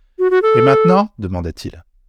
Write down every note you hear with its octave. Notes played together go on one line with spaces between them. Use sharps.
F#4
F#4
A4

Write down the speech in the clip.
Et maintenant? demanda-t-il.